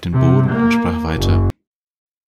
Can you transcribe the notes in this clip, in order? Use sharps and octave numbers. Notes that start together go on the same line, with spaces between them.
C3
A#3
F#1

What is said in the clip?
den Boden und sprach weiter.